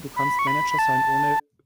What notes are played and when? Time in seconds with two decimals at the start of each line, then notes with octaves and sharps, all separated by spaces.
0.16 B5
0.39 C#6
0.47 B5
0.71 B5
0.79 A5